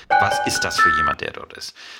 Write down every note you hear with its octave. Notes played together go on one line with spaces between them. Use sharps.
D5 G5 G#5 F#6
D5
F#6
E6 A6